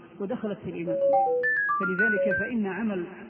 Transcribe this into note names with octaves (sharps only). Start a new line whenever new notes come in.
C#5
C#5
G5
B4
A6
G#6
D6
F6
F#6
C#5
G6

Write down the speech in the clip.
ودخلت في الإيمان. فلذلك فإن عمل